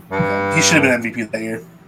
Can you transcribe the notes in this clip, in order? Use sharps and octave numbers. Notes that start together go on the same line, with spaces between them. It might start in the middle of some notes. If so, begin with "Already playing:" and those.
G2